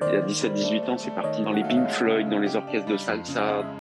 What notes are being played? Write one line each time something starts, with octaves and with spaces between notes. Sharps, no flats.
D#3 C5 D5
A#3
G3
A3
A3
A3
D#3 C#5 D#5
F#3
F#5
A3 F5
E5
D#5 F5
G#3
C#3
C#3
G4
D4
G3
F2
C#3
D#5 F5
G#3
E5